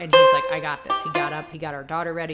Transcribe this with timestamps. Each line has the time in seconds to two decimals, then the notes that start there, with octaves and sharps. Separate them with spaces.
0.13 C5
0.90 G4
1.15 F4